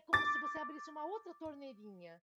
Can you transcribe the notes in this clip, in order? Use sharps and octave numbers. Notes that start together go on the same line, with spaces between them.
D6 A6